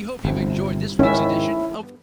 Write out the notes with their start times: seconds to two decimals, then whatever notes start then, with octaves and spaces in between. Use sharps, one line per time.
0.25 G1 C3
0.99 G#2 D#3 C#4 E4 E5